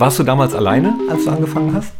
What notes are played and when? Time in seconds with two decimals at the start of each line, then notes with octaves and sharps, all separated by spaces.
0.04 F#4
0.38 E4
0.52 G#4
0.70 C4
0.85 A#5
0.99 G4
1.14 D#4
1.27 D3
1.55 D#4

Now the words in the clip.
Warst du damals alleine, als du angefangen hast?